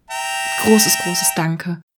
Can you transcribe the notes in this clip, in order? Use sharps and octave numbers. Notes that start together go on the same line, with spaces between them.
E5 G5 A#5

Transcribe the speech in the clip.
Großes, großes Danke.